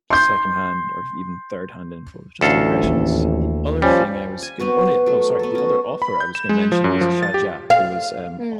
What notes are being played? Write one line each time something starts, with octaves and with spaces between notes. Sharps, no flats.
C6 G6
A1 D2 A4 F5
D#2
F3 G3 C#4
G#5
B3 C4 F#4 B4
G4 B4
F#3 A3
B3 A4
C#4 F#4
B5
G6
E7
G#3
F3
F#2
F3
A6
G4
F5